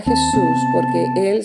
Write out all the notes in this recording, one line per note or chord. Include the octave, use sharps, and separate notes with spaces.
D#2 C4 A5
C3 B3 C4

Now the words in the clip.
Jesús porque él